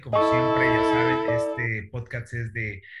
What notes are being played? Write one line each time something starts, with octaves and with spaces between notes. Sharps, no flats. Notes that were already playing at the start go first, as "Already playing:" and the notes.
E4 A4 D#5 C#6
D5